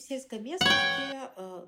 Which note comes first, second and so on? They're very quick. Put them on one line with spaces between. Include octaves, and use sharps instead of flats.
F#5 C#5 G5